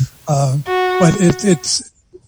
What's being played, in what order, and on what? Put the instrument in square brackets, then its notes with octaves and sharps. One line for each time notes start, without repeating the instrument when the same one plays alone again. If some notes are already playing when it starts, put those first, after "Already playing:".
[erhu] F#4